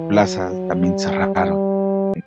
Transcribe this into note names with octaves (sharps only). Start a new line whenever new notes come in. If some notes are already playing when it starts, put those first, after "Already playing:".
Already playing: E3
F#3
G3
G3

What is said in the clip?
plaza también cerraron en